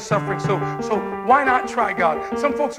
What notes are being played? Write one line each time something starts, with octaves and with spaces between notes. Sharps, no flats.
D3
G4
D3
G4
A#3
G3
G4
C5
G4
A#3
G4
A#3
G4
A#3
A#3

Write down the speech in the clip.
suffering. So, so why not try God? Some folks